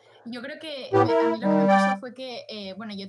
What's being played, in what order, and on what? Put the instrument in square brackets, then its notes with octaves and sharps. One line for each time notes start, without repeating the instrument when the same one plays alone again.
[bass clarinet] A2 [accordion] B3 G4
[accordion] E4 [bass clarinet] A#4
[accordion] D#3 [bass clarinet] G3
[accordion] D5 G5